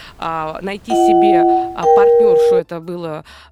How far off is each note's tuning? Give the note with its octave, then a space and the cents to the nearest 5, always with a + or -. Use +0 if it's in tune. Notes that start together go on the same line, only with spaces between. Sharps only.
F4 -30 D#5 +20 F#5 +20
A#4 +25 G5 +0